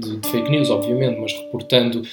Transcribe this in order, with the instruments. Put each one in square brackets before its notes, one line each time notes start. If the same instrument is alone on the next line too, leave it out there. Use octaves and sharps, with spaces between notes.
[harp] D4 D5